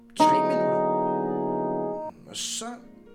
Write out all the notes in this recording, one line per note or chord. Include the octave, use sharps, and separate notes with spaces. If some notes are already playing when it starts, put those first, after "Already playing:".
D3 F#3 B3 D#4 E4 G#4